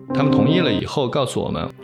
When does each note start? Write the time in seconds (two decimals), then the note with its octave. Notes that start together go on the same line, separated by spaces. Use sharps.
0.10 C3 C4
0.29 D3
0.49 D#4